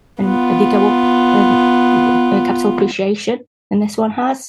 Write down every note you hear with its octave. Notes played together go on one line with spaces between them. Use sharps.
B3 F4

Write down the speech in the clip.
and they go up in uh, capital appreciation and this one has.